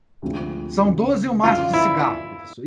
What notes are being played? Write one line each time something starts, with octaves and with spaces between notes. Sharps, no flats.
D2 C3 F3 G#3 C4
C#2 C3 D#3
F#2 D3 F3 G#3 F4
E4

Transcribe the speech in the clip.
São 12 e um maço de cigarro, professor.